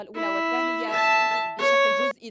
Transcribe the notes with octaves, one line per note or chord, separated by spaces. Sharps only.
E4
E5 A5
C#5